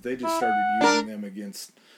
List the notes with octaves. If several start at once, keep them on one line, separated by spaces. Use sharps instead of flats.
E4
F#5
D4 A#4